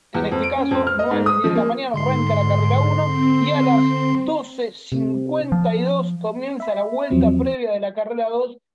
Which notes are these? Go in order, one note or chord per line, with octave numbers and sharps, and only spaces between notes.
E2
F2
D7
C#4
F2
F6
D#5
G#2
D#6
F3
A#3
G#2 D3 C6 C7
C4
C3
F3
E5 B5
E2 F3 F#3 C4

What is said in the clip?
En este caso, 9 y 10 de la mañana arranca la carrera 1 y a las 12.52 comienza la vuelta previa de la carrera 2